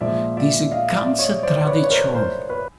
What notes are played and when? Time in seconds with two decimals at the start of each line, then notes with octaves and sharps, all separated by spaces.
0.01 A#2 F3 G#3 D5 E5
0.37 D5 E5
0.72 D#5 F5
0.95 D5 E5
1.19 C#5 D#5
1.43 C5 D5
1.57 D5
1.66 B4 C#5
1.83 C#5
1.90 A#4 C5
2.10 C#5
2.14 A#4 C5
2.49 B4 C#5